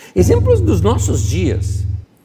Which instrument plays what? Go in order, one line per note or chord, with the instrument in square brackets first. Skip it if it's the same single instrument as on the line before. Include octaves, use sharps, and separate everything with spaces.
[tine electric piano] E2 G#2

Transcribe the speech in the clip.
Exemplos dos nossos dias.